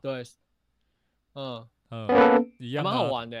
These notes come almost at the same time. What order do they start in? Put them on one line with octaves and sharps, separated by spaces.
B3 C#4 A#3 B4 A4